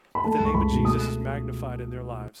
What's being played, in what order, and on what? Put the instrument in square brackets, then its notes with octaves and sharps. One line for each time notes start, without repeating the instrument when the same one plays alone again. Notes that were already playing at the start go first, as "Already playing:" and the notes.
[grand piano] B5
A3 A5
C#2
C#6
C#2 B5
B2
A3 D#6